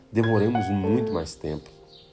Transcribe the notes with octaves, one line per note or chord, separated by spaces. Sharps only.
G#6
F#5
A3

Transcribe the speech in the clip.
demoremos muito mais tempo.